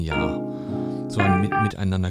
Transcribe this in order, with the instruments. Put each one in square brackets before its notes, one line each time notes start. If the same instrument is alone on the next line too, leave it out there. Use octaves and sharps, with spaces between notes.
[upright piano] C3 D#3 G#3 D4 F4 [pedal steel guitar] A#4
[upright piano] C3 D#3 G#3 D4 F4
[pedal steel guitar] F4
[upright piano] D2 D3 G3 [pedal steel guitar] G4
[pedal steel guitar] G4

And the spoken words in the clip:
Jahr so ein Mit Miteinander